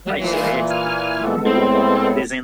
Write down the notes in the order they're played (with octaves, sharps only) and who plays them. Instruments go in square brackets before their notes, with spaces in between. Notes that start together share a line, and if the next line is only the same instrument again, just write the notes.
[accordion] A#2 E3
[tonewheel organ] G#5 F6
G#3 B3 A4
[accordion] A2 [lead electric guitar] C4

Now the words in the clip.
Faz É. gesto, dá um jeito, cara. Desenho